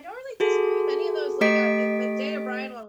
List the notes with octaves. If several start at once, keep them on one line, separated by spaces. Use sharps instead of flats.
F#4 G#4 A4
A3 G4 D#5 B6 D7